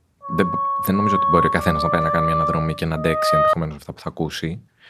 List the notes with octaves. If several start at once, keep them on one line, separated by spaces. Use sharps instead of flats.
C#5
C#5
D5
D#5